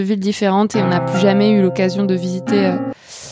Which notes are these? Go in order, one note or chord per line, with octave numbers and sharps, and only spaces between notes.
C3 E3
F5
A#2 C4 C#4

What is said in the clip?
villes différentes et on n'a plus jamais eu l'occasion de visiter euh,